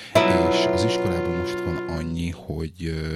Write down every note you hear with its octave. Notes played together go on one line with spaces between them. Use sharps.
B2 F#3 B3 E4 F4